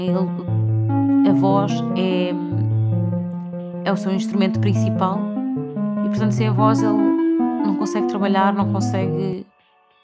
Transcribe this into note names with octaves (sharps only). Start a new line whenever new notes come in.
F3
F3
A2
A2
C#4
C#4
C3
E3
A#3
F#3
D4
D4
A2
A2
F3
F3
F3
F3
F3
G#3
A3
A3
A2
A3
F3
G#3
C4
D3
G#3
G#3
B2
B2
C#4
E4
E4
E4
B3
D4
F4
B3
G#3
G#3
A2
B3
D#3